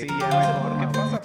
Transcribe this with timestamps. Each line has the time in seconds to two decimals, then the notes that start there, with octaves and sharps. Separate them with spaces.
0.08 F3 A#4
0.20 G4
0.26 D3
0.31 F4
0.43 G3 C5
0.59 A#3
0.77 D3
0.93 A3 C5